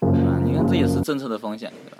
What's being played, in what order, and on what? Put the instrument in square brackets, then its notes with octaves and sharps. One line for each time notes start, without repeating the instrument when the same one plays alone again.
[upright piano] F#1 F#2 F3 A#3
F#1 F#2 F3 A#3